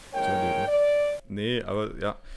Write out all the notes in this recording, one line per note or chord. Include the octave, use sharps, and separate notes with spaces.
A#1 D#3 G#3 A#4 C#5 G5
D5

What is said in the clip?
zu erleben. Nee, aber ja,